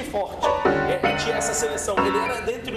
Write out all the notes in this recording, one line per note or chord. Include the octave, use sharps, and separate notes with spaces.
B4 C#5 D5 A5 A#5
D3 D#3 G3 C#4 F4
C#2 D3 F5 C#7 D#7 F#7
F#2 B4 C#6 E6 E7 F7
D7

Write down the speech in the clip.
e forte. É, é, tinha essa seleção. Ele era dentre